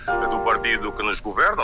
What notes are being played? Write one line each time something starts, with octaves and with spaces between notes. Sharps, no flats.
G3 A#3 F4 F5